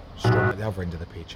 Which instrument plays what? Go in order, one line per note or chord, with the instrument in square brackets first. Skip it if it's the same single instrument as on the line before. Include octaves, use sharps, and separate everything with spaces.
[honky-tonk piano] B1